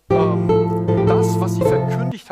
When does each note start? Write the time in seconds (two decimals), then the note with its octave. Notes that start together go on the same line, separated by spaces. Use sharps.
0.10 A2 F3 G4
0.49 A4
0.88 A2 F3 A4
0.97 G4
1.07 A4
1.61 C5
1.65 C3 F3 A4